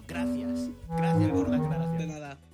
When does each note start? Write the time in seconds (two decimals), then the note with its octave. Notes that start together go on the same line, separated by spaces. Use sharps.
0.06 E2
0.33 E2
0.87 E3
1.14 G#2
1.28 F#2
1.40 E2
1.54 D#3
1.68 E3